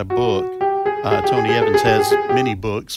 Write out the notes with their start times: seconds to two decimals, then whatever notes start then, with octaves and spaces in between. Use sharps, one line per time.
0.10 F#4
0.61 G4
0.86 G#4
1.11 G#4
1.24 G4
1.36 G#4
1.49 G#4
1.61 A4
1.74 G#4
1.86 G4
1.99 G#4
2.11 G#4
2.29 G4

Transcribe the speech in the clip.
a book. Uh, Tony Evans has many books,